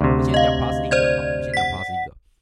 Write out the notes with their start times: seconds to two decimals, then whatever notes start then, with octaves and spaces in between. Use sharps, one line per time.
0.01 D2 C3
0.34 D#5 F5
0.91 C5 D5 G#6
1.54 F#5 B6